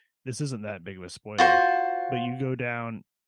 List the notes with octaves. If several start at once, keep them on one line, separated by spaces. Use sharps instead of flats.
F4 F#4 C5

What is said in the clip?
This isn't that big of a spoiler, but you go down